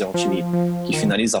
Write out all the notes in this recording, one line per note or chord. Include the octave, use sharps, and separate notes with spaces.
F3
F3
D#3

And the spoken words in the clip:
é um time que finaliza